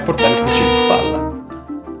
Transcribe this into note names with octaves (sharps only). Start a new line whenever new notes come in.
A#3 A#4
B3 A#4
D#4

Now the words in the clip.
portare il fucile in spalla.